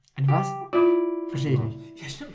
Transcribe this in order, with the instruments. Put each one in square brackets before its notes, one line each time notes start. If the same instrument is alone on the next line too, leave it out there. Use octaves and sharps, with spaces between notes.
[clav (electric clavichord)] G4
[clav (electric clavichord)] E4 D5 [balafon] F4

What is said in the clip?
Eine was? Verstehe ich nicht. Ja, stimmt.